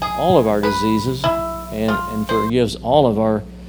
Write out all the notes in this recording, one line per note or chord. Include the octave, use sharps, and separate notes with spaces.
G#4
B4
E4
F4
C5